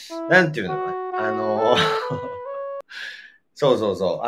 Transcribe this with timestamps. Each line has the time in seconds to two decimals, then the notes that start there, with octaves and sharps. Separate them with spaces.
0.10 E4
0.69 F#4
1.12 F#4
1.58 A4
2.01 B4
2.46 C#5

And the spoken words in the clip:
う、なんていうの？あの、そうそうそう。